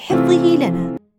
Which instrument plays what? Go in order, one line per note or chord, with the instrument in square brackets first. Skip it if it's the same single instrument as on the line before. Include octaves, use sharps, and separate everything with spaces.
[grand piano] C3 E3 A3 C4 F4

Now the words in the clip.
حفظه لنا.